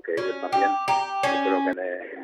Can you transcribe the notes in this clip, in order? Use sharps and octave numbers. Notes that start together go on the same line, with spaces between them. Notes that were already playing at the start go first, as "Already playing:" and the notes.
C#4
G4 G5
G4 A#5
C#4 G#5